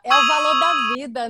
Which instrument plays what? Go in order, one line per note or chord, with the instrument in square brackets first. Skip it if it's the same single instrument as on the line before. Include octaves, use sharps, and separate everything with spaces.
[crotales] C#6 D#6 E6 G#6 D#7 F#7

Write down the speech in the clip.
É o valor da vida,